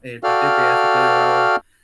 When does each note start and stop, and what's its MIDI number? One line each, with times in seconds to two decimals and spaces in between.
0.24 1.56 66
0.24 1.56 69
0.24 1.56 74
0.24 1.56 77
0.24 1.56 79
0.24 1.56 89